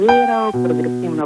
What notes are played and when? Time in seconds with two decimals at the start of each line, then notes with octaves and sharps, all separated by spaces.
0.09 G5
0.53 B2